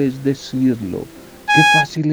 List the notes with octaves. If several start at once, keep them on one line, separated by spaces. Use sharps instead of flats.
G#5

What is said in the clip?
es decirlo. Qué fácil